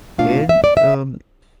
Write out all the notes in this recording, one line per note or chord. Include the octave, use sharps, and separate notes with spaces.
B2 A3 D4 F4 F5
E5
D5
E5